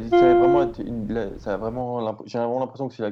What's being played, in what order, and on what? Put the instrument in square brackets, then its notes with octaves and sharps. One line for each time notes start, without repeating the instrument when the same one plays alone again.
[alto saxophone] F4